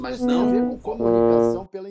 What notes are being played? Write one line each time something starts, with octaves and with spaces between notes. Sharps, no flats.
B3
A#2